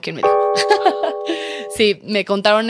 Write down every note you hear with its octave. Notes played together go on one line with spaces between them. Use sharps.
G#4 B4 D5 G5 C#6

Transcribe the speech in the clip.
quién me dijo. sí, me contaron